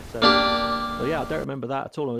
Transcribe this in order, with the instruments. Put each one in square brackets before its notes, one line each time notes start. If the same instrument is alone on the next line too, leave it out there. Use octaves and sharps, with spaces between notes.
[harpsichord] A#3 D4 G4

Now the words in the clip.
So, but yeah, I don't remember that at all.